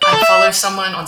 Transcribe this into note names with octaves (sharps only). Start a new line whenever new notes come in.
D5
A4
E5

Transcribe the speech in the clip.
unfollow someone on